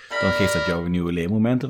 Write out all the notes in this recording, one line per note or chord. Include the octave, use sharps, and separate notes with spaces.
A#4 D5 B5